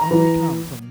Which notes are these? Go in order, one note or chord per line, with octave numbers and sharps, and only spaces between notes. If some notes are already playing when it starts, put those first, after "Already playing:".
Already playing: A#5
E3